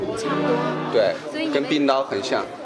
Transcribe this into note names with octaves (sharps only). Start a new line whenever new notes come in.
D#3 F#3 B3 D4